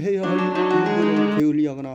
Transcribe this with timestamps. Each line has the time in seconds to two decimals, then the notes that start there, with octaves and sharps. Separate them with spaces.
0.23 F#3 D4
0.38 D4
0.55 F#3 D#4
0.70 F#4
0.86 G#3 G#4
1.02 D#4
1.16 D3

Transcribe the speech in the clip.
해야 할 일들을 게을리하거나